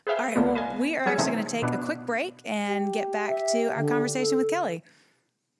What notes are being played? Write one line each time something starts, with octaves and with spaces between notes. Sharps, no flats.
G#4 B4 C5 E5 F5 G5
C#2 D3 A#3 B3
B4 D#5 F5 G#5
F#3 G3 C#4 G#4 E6 C#7
C3 E3 A3 A#3 C4 D#4
B2 B3 D4 E4
G4
E5
D3
A4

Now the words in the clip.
All right, well, we are actually going to take a quick break and get back to our conversation with Kelly.